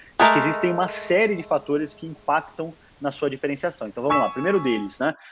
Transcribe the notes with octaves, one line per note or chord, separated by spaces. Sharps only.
G#3 A3 A#4
G#5 C#6 E6 B6 E7